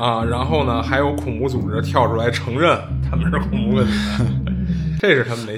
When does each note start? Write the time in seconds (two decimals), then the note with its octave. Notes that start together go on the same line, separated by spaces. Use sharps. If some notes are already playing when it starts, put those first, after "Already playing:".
0.21 E2 B2 C4
0.47 A#3
0.57 B3
0.68 C4
0.78 C#4
0.89 D4
1.55 F#2 D3 C#4
2.89 C#2 C3
3.14 E3
3.25 F3
3.35 F#3
3.45 G3
3.56 G#3
4.23 C#2 C3 G3
4.45 F#3
4.62 F#3
4.68 F3
4.79 D#3